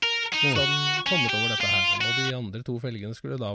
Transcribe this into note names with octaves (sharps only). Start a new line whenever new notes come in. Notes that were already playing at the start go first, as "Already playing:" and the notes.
A#4
D#4
F#4
C#4
G4
F4
F#4